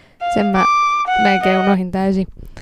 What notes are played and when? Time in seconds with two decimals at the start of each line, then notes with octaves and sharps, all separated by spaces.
0.21 F5
0.56 D6
1.08 F#5
1.42 D#5 F#5